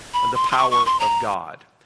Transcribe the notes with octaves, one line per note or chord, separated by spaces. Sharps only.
B5
C6
C6
C#6
C#6
C6
A#5